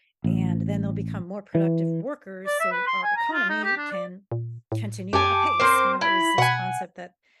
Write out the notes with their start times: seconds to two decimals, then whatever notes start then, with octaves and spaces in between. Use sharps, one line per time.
0.24 A1
1.55 E3
2.46 D5
2.59 E5
2.71 B4
2.87 C6
3.03 G#5
3.16 A#5
3.33 F4
3.49 D#4
3.64 G4
3.77 D4
3.91 D5
4.32 A#2
4.72 A2
5.13 F#2 G4 A4 G#5 D6
5.59 C4 A#4 C5
6.01 E4 B5
6.38 B2 F#5 G#5